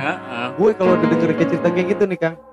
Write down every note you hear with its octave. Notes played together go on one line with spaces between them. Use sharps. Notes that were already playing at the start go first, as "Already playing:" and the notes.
Already playing: G#2 F#3 C#4
A#2 G#3 A#3 D#4
A#3
B3
C#4
F3